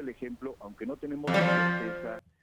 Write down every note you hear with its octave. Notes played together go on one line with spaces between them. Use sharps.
F2
G3
F3